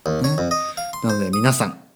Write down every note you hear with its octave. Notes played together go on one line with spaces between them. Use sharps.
D#2
C#5
F2
D#5
F5
C6
C5
D#6